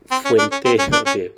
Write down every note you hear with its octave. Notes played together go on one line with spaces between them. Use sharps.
C4
C#4
D4
C#4
C4
C#4
D4
C#4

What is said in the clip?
fuente de,